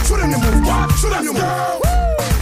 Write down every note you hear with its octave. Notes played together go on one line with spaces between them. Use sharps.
D3 A5
F6
A3 D4 A5
A#5
C6
D3 D6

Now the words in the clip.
Show them the move. What? Show them the move.